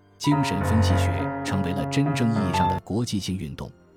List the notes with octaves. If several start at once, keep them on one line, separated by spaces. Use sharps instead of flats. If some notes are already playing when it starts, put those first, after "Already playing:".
B5
C#3 A#5
F#1
C#3
C#3
C#3
C#3
C#3
F#2
A5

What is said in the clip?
精神分析学成为了真正意义上的国际性运动。